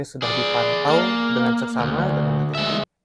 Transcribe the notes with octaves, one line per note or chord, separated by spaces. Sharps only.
G#4 D5
A#3
D2
G#3 E5